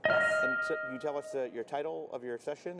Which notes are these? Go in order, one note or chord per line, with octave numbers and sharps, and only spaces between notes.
D#5 F6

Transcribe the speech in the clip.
Yes. And t- you tell us uh, your title of your session.